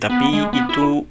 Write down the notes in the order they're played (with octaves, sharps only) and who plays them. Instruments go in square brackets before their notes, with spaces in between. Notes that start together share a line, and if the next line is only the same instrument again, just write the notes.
[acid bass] B3
G#3
B3
E4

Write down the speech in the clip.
tapi itu